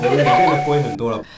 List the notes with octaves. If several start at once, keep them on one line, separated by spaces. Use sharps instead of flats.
B4
G#4
D5
F#5